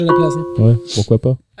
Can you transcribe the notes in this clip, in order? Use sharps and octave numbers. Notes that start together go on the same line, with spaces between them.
F4 C5 C#6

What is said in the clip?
à la place. Hein. ouais pourquoi pas